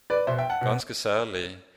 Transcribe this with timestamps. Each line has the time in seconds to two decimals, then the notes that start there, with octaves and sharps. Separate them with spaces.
0.10 B4 D5
0.27 B2 C5 E5
0.38 E5 G5
0.50 F#5 A5
0.61 B2